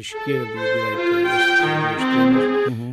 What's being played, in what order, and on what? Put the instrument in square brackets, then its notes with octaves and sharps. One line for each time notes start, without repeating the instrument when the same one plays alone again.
[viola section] A4
C5
F4
G5
D#3
C4
G#4